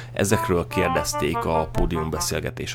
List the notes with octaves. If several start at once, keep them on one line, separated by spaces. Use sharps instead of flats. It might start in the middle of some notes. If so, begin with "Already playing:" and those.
E4
D4
C4
D4
D4
A#3
A#3
A3
F3
F3